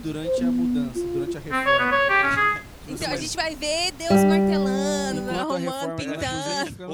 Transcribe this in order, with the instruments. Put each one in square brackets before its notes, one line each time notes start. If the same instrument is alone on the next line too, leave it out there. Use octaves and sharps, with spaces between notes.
[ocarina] C5
B3
F4
[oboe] C4
C#5
B3
C#5
G4
C#4
G#4
[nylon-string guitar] G3